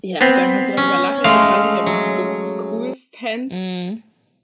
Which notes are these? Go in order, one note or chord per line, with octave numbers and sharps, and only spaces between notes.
B3 C4
C#4
G#3 A3 F5
F#3